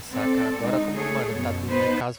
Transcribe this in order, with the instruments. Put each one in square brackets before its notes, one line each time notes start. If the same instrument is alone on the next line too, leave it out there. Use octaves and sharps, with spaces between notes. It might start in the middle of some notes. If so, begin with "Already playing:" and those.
[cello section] C4 A4 D5
G#3 D#4
A3 G#4 C#5
F#2 B2
B3 D#4 B4 C5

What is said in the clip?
saca? Agora, como, mano, tá tudo de casa,